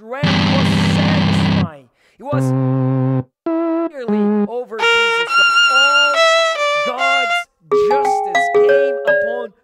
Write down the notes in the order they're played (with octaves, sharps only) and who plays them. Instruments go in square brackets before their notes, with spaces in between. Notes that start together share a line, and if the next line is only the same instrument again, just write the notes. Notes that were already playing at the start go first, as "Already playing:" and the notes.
[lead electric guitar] E2 G2
[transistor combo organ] C3
E4
G#3
[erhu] A#4
F6
E5
D5
F5
[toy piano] G#4
G#5
G5
F5
G#4
C#5
D5